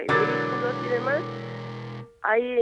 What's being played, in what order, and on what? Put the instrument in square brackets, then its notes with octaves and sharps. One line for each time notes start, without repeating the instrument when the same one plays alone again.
[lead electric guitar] B2 G#3 [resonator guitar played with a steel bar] D3 E3 F#3 [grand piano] A#4 D6 A6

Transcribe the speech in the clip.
hay vehículos y demás, ahí